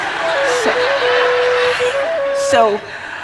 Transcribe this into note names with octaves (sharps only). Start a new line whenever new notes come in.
E5
C#5
B4
A4
B4
C#5
B4
B4
C#5
E5
C#5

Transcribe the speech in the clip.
so, so